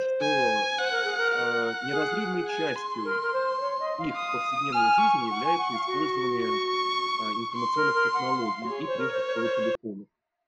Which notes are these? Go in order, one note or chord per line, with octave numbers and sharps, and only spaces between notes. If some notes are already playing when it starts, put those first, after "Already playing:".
Already playing: C5
G#5
C5 F#5
A#4
G#4
A#4
F#5
G#4
G#5
C6
A#4
A#4
C5
C5
C#5
D#5
F5
D#6
G#5 F6
C#6
F#5
G#5
F#5
F5
F#4
C#6
C6
A#4
A#4
F#5
F5
F#4
G#4 C#5
C5
A#4
C5
C5
A#4
C5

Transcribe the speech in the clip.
что а, неразрывной частью их повседневной жизни является использование а, информационных технологий и прежде всего телефонов.